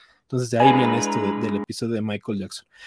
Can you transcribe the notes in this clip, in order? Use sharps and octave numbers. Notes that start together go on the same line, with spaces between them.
G#3 D4 G#4 B4 G#5 A#5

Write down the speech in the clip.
Entonces, de ahí viene esto del episodio de Michael Jackson.